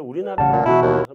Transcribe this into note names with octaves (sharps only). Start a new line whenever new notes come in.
B4
A1 C#3 F#5 A5
A#2
B2 E3 E4 F#4
D#2